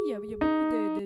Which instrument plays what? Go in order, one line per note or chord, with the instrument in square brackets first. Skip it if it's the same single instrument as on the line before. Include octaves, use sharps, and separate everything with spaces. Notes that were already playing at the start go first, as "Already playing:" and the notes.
Already playing: [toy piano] G#4
[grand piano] D#4